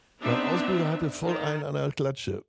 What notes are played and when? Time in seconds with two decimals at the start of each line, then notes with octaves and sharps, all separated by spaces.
0.22 B3 C4 D4 D#4 E5
1.25 D#3